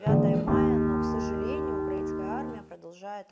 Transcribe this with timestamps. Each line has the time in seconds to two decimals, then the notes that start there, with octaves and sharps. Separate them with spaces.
0.06 E1 A#1 D3
0.48 G1 D#2